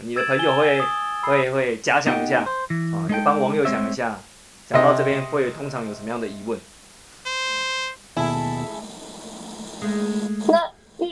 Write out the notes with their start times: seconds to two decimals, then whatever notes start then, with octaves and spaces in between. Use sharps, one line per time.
0.16 E6 G#6 A6 D7 E7 F#7
0.39 G#5 G7
0.80 D#6
1.23 B5 E6 C7
2.07 B3 D#4 G4 D#5 F#5 G5
2.46 C5
2.70 E3
3.09 G#3 D#4 A4 G5
3.65 G#3 C4 C5 C#5 E5
4.74 C3 D#5
7.26 C5
8.17 D#2 B2 E4 G#4 A4
9.82 G#3 A3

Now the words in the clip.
你的朋友会会会假想一下啊，也帮网友想一下。讲到这边会通常有什么样的疑问？那